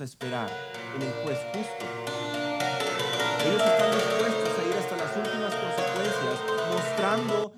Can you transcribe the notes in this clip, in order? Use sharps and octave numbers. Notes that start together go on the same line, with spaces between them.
A#3 B4
F#3
A#2
D4
A#3
F#3
A#2
D4
A#3
F#3 A#4
A4
A#2
B4
D4
A#4
A#3 D5
E5
F#3
D#5
A2 C#5
D5
C#5
D#4 C5
A#3
F#3
A2
D#4
A#3
F#3 C#5
C5
B4
A2 C5
D#4
C5
A3 B4
A4
A#4
E3
A4
C3
G#4
E4